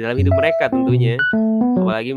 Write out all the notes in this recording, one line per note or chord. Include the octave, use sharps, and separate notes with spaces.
F#2
E5
C4
B2
F#6
A3
B3
F#3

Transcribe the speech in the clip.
dalam hidup mereka tentunya. Apalagi